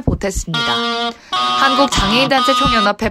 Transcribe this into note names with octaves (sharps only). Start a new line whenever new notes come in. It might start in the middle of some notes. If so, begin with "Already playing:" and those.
A#3
B3 F#4
D3 E3
B3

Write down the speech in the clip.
보탰습니다. 한국장애인단체 총연합회